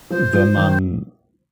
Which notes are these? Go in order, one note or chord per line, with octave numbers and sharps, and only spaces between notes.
F3 C5
F3
D#3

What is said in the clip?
wenn man